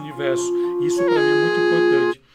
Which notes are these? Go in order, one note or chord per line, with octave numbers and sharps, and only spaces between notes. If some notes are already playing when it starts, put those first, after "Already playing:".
Already playing: C#4
F4
F3
F3
F3
C#5
A#4
F4 G#4
A#2
A#2
F4